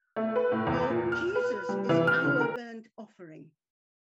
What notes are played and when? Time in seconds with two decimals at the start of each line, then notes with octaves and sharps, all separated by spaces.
0.16 A3
0.36 B4
0.52 A2
0.67 E2
0.90 A#2
1.12 F6
1.35 B4
1.69 G3
1.89 E3
2.07 F6
2.24 D3
2.40 A#4